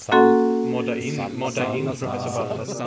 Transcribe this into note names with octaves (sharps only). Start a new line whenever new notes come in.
A#3 C#4 F#4 A4 F#5 C6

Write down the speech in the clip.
Sal. Modda in, Sal- modda in. Professor Baltasar.